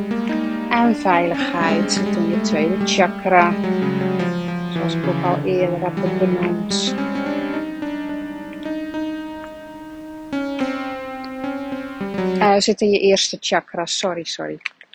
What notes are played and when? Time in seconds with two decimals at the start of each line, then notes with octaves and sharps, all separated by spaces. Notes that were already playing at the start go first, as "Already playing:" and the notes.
Already playing: G3 G#3
0.11 A#3
0.29 D#4
0.85 D4
1.13 C#4
1.34 C#4
1.41 C4
1.61 G3
1.69 G#3
1.85 G#3
1.96 G3
2.06 G#3
2.15 G3
2.33 A3
2.52 G3
2.81 G3
3.39 G#3
3.51 G3
3.64 F#3
3.82 C#3
4.01 F#3
4.19 F3
4.48 F3
4.76 E3
5.04 C#3
5.25 C#3
5.31 D3
5.59 E3
5.97 G3
6.06 F#3
6.43 G#3
6.70 G3
6.87 C4
6.98 C#4
7.15 C#4
7.26 D4
7.54 D#4
7.82 D4
8.09 D4
8.65 D#4
8.94 D#4
10.33 C#4
10.60 C4
11.44 C#4
11.72 C4
12.01 G3
12.14 G3
12.18 F#3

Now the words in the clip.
En veiligheid zit in je tweede chakra. Zoals ik ook al eerder heb benoemd. Uh, zit in je eerste chakra, sorry, sorry.